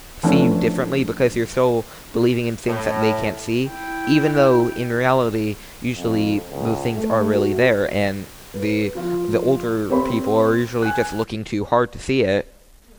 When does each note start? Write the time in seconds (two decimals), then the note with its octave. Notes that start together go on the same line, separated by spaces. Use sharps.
0.23 E3 F3 A3 C#4 D4
2.67 A2
3.68 E4 G5
5.95 F2
6.50 C#2
6.96 A3
7.33 F#4
8.54 B4
8.95 F3 F4
9.90 C4 G4 C5 B5
10.82 G#5 F#6